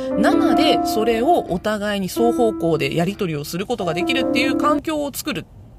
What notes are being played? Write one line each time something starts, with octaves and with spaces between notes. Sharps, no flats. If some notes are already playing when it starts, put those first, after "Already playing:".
Already playing: C4
D4
E4
F4
E4
F4
E4
C4
D4
E4
D4